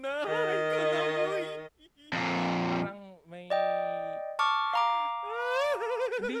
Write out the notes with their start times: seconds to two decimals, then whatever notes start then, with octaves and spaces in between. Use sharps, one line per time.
0.24 D#3 D#5
2.13 F2 A#2
3.50 D5 D#5 G5
4.39 A5 C#6 D6 F6
4.73 F5 A#5 D6